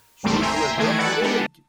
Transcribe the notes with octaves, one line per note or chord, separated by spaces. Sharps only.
G#1 E2 G3 A3 C4 D7
E5 G5 G#5 A#5 C6
D#3 E3 A3 G#6 D7
A4 B4 D5 F#5
G3 G#3 B3 D4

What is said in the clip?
Sorusuna cevap vererek